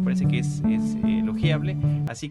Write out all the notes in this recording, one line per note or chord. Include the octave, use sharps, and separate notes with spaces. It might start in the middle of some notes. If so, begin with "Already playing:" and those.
Already playing: F#3
D3
A3
A3
D3
D3